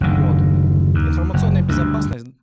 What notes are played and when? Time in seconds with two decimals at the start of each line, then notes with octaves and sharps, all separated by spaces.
0.01 F#1 D2 D#3
0.94 D#2
1.34 F#1
1.69 D2 G2